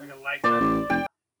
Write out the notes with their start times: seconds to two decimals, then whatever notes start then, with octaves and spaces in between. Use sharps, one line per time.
0.44 A#2 C5 D5
0.61 A1
0.90 F1 G5